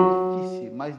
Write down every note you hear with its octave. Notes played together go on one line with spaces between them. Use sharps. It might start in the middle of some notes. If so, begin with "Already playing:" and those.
Already playing: F#3